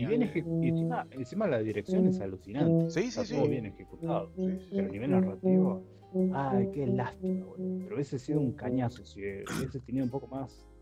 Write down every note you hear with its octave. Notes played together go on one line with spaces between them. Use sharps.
D3
E3
F#3
E3
D3
E3
F#3
G3
F#3
F#3
F#3
G3
G3
F#3
F#3
D3
B2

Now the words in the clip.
Y bien que- encima, encima la dirección es alucinante. Sí, Está sí, todo sí. bien ejecutado. Sí, sí, Pero a sí. nivel narrativo, ay, qué lástima, boludo. Pero hubiese sido un cañazo si hubiese tenido un poco más